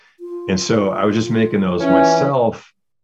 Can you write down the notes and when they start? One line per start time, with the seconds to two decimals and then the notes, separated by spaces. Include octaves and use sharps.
0.20 F4
1.78 E3 C#4